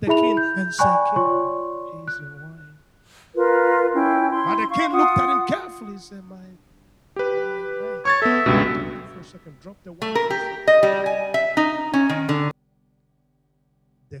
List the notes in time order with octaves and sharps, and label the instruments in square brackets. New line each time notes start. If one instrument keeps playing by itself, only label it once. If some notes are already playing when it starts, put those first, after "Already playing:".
[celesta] E4 G#4 E5 B5 F7
G6
D5 G5 G#5 B5 C#6 F#6
F4 C#5 D5 C6 C#6
F#6
[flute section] F4 A#4 B4
C#4 E4 G5
E4 C6
F5 C#6
F4 F#5 D#6
[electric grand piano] G4 B4
[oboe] C#5 [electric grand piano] C#6 G#6 A6
[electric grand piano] B3 A4 [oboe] E5
[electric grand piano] C#2 G2 B2
[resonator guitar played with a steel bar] A3
A#4
G4
D#5
G3
G#5
E5
D#4
C#4
D#3
D3